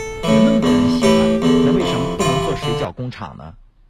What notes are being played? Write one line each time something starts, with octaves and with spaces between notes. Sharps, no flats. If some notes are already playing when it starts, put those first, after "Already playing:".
Already playing: A4
A2 E3
E2 D3
A2 E3 G4
E2 D3
F2 E3
G2 E3 F4
D3